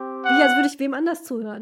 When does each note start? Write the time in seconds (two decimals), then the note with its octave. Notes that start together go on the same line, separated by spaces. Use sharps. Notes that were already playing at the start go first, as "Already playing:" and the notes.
Already playing: C4 G4
0.23 F#5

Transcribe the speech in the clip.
wie als würde ich wem anders zuhören.